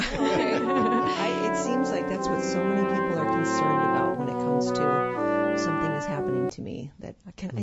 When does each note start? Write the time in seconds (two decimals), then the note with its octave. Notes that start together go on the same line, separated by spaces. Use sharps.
0.14 F#2 D3 F#3 A4
0.65 F#4
1.14 F#2 D3 F#3 E4
1.64 C4
2.15 F#2 E3 G3 C4
3.14 A2 F#3 C4
4.14 B2 F#3 B3
4.65 B3
5.14 A2 G3 D4
6.14 G2 F#3 F#4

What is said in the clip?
okay. I, it seems like that's what so many people are concerned about when it comes to something is happening to me that I can I hmm.